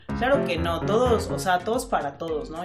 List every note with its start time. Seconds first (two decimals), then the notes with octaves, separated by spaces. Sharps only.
0.09 C#2
0.33 C3 F3 A3 C4
0.57 F2
0.82 C#3 F#3
1.06 F2
1.29 C#3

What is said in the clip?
Claro que no, todos, o sea, todos para todos, ¿no?